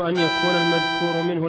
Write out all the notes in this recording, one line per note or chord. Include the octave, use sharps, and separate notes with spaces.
E4 G5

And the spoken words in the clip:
أن يكون المذكور منه